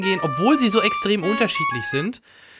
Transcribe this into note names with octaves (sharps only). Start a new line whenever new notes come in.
A#4
D5
D6
C#4
C#6
G#5
G#4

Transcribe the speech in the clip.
gehen, obwohl sie so extrem unterschiedlich sind.